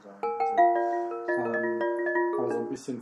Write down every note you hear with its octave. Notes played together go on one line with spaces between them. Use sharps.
A#4 G#5
A#4 G5
F4 F5
F4 D5
F4
A#4
F4 D#5
A#4
D#5
F4
F4 D5
F4
D#5
F4
G#4
D4